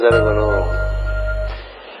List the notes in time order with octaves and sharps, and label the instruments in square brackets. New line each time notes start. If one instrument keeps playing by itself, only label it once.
[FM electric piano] G1 D#5 F6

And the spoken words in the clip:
జరుగును.